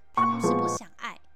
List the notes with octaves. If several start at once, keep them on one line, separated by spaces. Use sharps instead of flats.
A#2 C#6
F3 G#3 B3